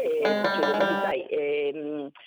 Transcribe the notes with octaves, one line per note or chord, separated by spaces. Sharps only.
G#3
G3
G3
G#3
G3